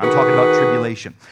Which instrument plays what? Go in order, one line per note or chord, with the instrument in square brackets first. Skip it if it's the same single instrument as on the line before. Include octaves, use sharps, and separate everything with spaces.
[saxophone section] D#3 F#4 G#4 B4